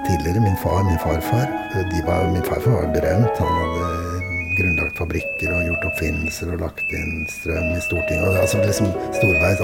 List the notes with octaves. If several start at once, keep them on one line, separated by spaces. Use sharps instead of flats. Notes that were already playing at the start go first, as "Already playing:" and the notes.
Already playing: C#4 G#5
C#4
G#5
B3 A5
B3 B5
B3 A5
E5
D#4 F#5
D#4 G#5
F#5
E4
G#5
D#4
B3 F#5
F#4
F#4
A4
D#5 F#5
C#5 F#5
A4 G#5
A5
B4 B5
C#6
D#6
C#7
D#7
D#7
C#5 E7
D#5
E5
E7
C#7
D#7
D#7
D#7
D#5 E7
D#5
D#5
C#5
B4
C#5
E4
F#4
C#5 D#7
D#5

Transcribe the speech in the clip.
tidligere. Min far, min farfar. Var, min farfar var berømt. Han hadde grunnlagt fabrikker og gjort oppfinnelser og lagt inn strøm i Stortinget. Og, altså liksom storveis